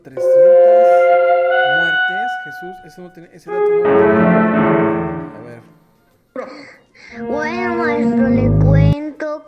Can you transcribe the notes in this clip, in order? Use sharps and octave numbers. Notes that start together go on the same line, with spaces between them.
F#4 C5
F5
F#5
G#4
F#2 A2 C#3 A3
F3 D4
E2 A2 D3
A#3
G#1